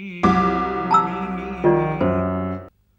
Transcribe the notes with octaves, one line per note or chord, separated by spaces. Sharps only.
C2 F#3 F#5 D6
A5 A#5 E6
D#3 F4 D5
F#2 C5